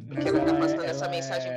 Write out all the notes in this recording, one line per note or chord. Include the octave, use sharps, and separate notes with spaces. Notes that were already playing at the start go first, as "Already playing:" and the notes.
D4
G4
D#4
E4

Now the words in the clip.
Porque Mas ela está passando é, essa mensagem é...